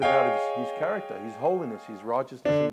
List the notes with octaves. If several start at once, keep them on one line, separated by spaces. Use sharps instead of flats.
G#4 C#5 D#5 F5 G5
D3 D4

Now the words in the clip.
about his, his character, his holiness, his righteousness and